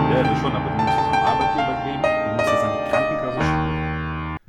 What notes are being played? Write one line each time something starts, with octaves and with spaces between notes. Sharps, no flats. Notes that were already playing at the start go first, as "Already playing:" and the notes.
Already playing: D2 C3 D#3 A5
G5
A5
G5
A5
G5
A5
G5
F5
D#5
D#5
D5
D#5
D#2 D#3